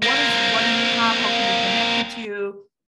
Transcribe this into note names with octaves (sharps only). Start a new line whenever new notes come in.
A#3 C4